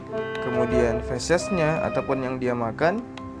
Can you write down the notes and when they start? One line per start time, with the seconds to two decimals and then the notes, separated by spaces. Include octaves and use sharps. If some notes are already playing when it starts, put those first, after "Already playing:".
0.10 A3
1.40 D#5